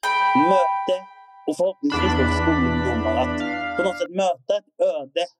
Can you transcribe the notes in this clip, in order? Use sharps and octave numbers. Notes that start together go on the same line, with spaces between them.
G5 B5
E2 D4 B5
F5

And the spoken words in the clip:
möte och förhoppningsvis då skolungdomar att på något sätt möta ett öde